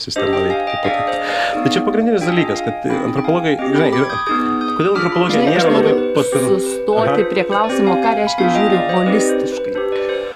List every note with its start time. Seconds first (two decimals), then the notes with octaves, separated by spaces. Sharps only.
0.16 D4 G4 C5 D#5
0.33 D#5 G5
0.50 F5 G#5
0.67 D#5 G5
0.84 D4 G#4 D5 F5
1.07 C5 D#5
1.30 D5 F5
1.53 B3 D#4 G#4
2.21 D4 F4 G#4 G5
2.29 G#5
2.36 D#5 G5
2.55 F5 G#5
2.89 C4 D#4 G#4 G5 B5
3.17 G5
3.24 F5 G#5
3.59 C4 G4 D#5 G5
3.76 G5 B5
3.93 B5 D6
4.04 G#6
4.09 D#6 G6
4.26 B3 D#4 G#4 D#6 G6
4.61 D#6 G6
4.95 D4 F4 G#4 D6 F6
5.12 B5 D6
5.30 D5 F5
5.47 C5 D#5
5.58 B4
5.64 B3 D#4 G4 C5
5.76 B4
5.81 C5
5.98 B4
6.15 B4
6.32 C4 G4 C5
6.66 B4
6.93 B4
7.01 D4 F4 G#4 C5
7.19 C5
7.35 B4
7.52 C5
7.64 D5
7.69 C4 G4 C5
7.87 F5 G#5
8.04 F5 G#5
8.27 B5
8.38 B3 D4 F4 G#4 F5 G#5
8.55 D#5 G5
8.66 D#5
8.72 D5 F5
8.89 C5 D#5
9.06 C4 D#4 G4 B4 D5
9.29 C5
9.52 B4
9.75 D4 G4 C5
9.92 B4 D5
10.09 C5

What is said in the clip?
sistema veikia kaipo tokia tai čia pagrindinis dalykas kad antropologai žinai ir kodėl antropologija žinai nėra labai pastoru sustoti prie klausimo ką reiškia žiūri holistiškai.